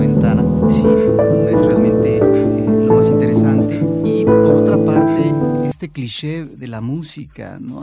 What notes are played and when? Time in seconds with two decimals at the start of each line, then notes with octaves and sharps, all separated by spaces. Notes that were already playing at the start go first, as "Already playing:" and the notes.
Already playing: D2 D3 B3
0.16 E1
0.39 B3
0.62 D2
0.84 A3 B4
1.07 A2
1.19 D5
1.30 E3
1.53 B1 B4
1.76 A3
1.98 A2
2.21 D4 G4
2.44 A2
2.67 A3
2.90 A1 A4
3.13 D4
3.36 A2
3.58 D4
3.81 E3
4.04 A3
4.27 A2 B4
4.50 D4
4.73 E3
4.96 E4 G5
5.18 D3
5.41 B3